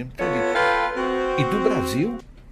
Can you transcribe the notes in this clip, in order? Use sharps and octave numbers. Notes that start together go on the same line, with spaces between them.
B3 F4 A4 C#5
F4 A4 B4 F5 G5
C4 F#4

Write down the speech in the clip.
Está ali. E do Brasil,